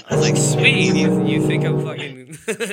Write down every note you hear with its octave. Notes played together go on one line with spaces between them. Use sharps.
B2 D3 D#3 F#3 G#3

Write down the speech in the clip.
I was like, nice. sweet. You, you think I'm fucking?